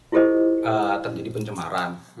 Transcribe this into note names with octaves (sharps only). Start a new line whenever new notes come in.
E4 F4 G4 A4 C5 D#5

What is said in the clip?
eh, terjadi pencemaran,